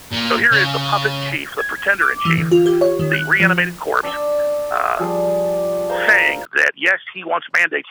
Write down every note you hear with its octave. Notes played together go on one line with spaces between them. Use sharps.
A#2
C#3
G#6
D6
E3
D3
F4
G4
C#5
D#3
F#6
F3
D4 E6
F3 G3 G#4
G#4 A#4 C5 F5